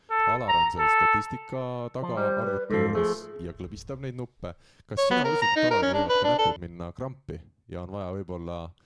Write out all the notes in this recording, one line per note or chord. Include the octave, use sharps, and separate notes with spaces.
A4
A#5
A4
F3
G3 C5
B4
G#2 F3 A4
F3 A3 G#4
C#5
B3
A#4
A#5
D#4
A#4
C#4
D4
B4
D4
A4